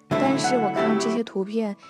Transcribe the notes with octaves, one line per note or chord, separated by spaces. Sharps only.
D3 F#3 A3 C4 E4 E5
F#5
F#3 A3 C4 E4 G4 E5